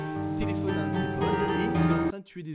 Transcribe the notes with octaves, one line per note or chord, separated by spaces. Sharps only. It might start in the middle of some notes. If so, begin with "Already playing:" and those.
Already playing: D#3 G4 A4
G2
G2
C#3 G4 A4
F#3 G4 A4
E2 G#4 A#4
G4
G#4
C#3 G4 A4
E2 D#4 F4
D#4